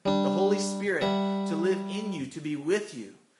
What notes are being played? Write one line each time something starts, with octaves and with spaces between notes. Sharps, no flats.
G3 D4
G3 E5 F#5